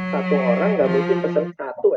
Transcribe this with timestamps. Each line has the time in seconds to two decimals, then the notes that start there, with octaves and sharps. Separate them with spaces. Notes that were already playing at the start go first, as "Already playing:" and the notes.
Already playing: F#3
0.83 F3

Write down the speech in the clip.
satu orang nggak mungkin pesan satu